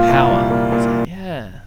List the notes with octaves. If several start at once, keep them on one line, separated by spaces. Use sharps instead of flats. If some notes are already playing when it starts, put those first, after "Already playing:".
Already playing: A#2 F4
C2
G3
A#3
A#2